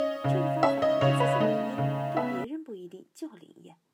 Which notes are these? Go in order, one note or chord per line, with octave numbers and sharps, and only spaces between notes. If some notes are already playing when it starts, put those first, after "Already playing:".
Already playing: C#4 D#5
C#3
C#4 E5
D#5
C#3 C#5
B4
A3 D#5
C#3
B3 E5